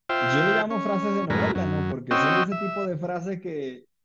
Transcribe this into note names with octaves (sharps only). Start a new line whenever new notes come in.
F4 C5 E5 G5
C#4
F#2 A2 G#3 A#4 B4
F#2
C4 C#4 F#4 D#5 G5 E6
E5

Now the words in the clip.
Yo le llamo frases de novela, ¿no? Porque son de ese tipo de frases que